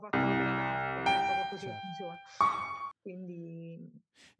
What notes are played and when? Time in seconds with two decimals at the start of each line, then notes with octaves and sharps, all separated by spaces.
0.13 C2
1.06 G5
2.41 C#6